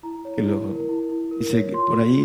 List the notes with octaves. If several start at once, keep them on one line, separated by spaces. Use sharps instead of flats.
E4 A#5
C#5
E4
A#4
E4
E4
A#4
C#5
F4 C6
F4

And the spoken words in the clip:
que lo dice, por ahí